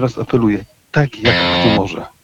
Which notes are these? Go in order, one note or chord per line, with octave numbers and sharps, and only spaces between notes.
F2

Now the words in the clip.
raz apeluję, tak jak kto może.